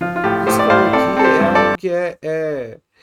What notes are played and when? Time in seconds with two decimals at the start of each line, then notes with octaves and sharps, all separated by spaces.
0.01 F3 F4
0.16 F4
0.24 A2 G4
0.47 A2 G4 C5
0.59 D5
0.70 A2 C5 F5
0.93 C4 A4 D5
1.17 C4 A4
1.24 G4 C5
1.40 G2
1.55 A4 D5